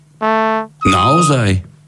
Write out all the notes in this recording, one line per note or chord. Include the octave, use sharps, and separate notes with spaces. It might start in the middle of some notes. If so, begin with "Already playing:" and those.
A3
D#6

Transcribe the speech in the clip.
Naozaj